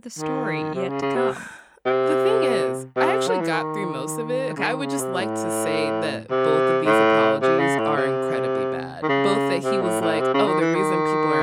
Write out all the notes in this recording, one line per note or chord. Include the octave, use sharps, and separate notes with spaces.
D#3
C3
C#3
C#3
C3
C3
C3
F#3
E3
D#3
C#3
D#3
C#3
C3
A2
C3
A2
C3
C#3
A2
C3
D#3
C#3
C3
A2
A2
C3
C#3
D#3
E3
D#3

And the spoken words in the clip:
the story yet to come. The thing is, I actually got through most of it. Okay. I would just like to say that both of these apologies are incredibly bad. Both that he was like, oh, the reason people are